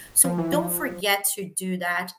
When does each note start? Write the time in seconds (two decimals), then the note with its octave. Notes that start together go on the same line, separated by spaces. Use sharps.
0.24 F3
0.38 E3
0.52 F3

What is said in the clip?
So don't forget to do that.